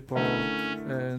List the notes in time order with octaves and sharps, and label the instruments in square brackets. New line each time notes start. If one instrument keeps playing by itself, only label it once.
[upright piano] D3 A3 E4 A#4 E5 [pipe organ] C#4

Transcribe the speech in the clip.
po, e,